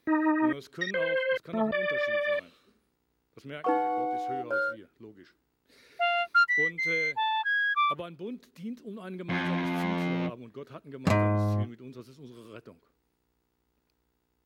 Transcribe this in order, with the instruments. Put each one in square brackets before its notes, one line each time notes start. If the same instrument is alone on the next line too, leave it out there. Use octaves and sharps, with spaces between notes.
[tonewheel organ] D#4
A#6
C5
A3
D5
[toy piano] D#4 B4 C#6 [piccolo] F#5
[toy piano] C#5 [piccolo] F6
[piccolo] F5
F6
B6
C7
A5
G#6
D6
[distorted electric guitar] F2
[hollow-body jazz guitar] F2 G#2